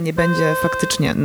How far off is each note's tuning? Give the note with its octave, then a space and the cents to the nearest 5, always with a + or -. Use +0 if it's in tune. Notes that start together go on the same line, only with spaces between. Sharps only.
C5 -15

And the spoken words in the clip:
nie będzie faktycznie,